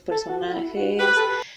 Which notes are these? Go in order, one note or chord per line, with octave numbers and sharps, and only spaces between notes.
A4
F#4
E4
F#4
G4 B4
A4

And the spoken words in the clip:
personajes,